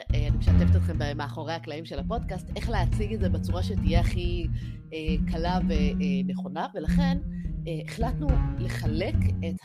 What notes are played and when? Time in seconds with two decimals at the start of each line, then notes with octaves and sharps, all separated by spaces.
0.10 A#2
0.29 A2
0.47 F2
0.94 A#2
1.98 F3
2.17 D#3
2.36 D#3
2.51 C#3
2.64 C3
2.78 A#2
2.92 A2
3.21 F#2
3.49 F#2
3.77 A2
3.87 A#2
3.95 A2
4.05 A2
4.24 A2
4.44 A#2
4.62 D#3
5.08 F#3
5.18 F3
5.33 D#3
5.47 F3
5.60 F#3
5.75 F#3
6.88 F3
7.16 F3
7.45 D#3
8.01 D#3
8.29 C#3
8.58 A#2
8.85 A2
9.14 F#2